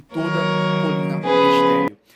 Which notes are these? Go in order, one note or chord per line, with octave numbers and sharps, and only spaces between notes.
D#3 F#3 A#3 A#4 C#5
C#3 F3 B3 G#4 B4